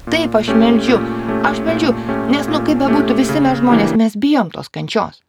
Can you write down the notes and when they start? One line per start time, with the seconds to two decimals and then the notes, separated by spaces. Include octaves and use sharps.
0.07 A#2
0.48 A3 C#4 G4
0.88 A#2
1.28 A3 C#4 G4
1.68 A#2
2.08 A3 C#4 G4
2.48 A#2
2.88 A3 C#4 G4
3.29 C#3
3.69 E3 A#3 D4 G4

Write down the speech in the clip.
Taip, aš meldžiu, aš meldžiu, nes, nu, kaip bebūtų, visi mes žmonės, mes bijom tos kančios.